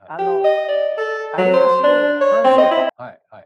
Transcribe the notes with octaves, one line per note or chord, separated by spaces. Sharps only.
G4
D#5
D5
A4
F#3
C5
D4
C#5
C4
D#5
E4